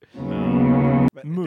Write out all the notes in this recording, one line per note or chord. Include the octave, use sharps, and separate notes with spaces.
D#2 C#3 F#3 B3